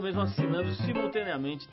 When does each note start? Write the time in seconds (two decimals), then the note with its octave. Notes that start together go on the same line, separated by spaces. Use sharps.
0.14 G2
0.38 D3 D#3 C4 C#4 G4 B4
0.59 G2 F#4
0.79 A2 F3
0.95 C#4 G#4 A4 C5 C#5
1.14 F5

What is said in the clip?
mesmo assinando simultaneamente